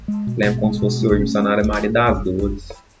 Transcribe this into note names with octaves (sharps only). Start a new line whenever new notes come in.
G#3
B2
B2
G#3
B2
A3
C#4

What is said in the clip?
Lembro como se fosse hoje, missionária Maria das Dores.